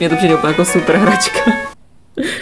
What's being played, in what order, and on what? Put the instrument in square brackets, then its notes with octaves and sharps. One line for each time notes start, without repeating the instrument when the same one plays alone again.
[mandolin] B3
G4
D#4 B4
B3 C#5
D#5
D#4 D5
F#4 C5
A4
C#5
A4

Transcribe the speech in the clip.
Mně to přijde úplně jako super hračka.